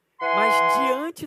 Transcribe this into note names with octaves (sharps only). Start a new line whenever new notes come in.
E3 F#5 G#5 C6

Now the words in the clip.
Mas diante